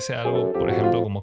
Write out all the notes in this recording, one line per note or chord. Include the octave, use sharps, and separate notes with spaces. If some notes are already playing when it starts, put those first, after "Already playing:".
Already playing: C5
F#2 G#4
A4
F2 G4
F#4
F4